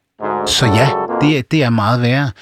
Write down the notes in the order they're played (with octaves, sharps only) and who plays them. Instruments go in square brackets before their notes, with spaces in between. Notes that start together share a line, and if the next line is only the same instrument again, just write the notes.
[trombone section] D2 G#2
C#2 F#2 C#3 G3 F#4 A4
F2 B2 A#3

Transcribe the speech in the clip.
så ja, det, det er meget værre.